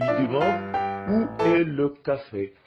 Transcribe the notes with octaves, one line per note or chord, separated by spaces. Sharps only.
E5
F3 D4 D5
G2 F4 F5
G2 G4 G5
A1
E3 A4 A5